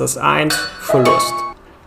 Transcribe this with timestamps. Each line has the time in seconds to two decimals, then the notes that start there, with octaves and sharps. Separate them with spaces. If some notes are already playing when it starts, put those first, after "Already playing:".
0.50 F#6
0.89 D#5 E5 G#5
1.05 A#2 C#6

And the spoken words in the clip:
das eins Verlust.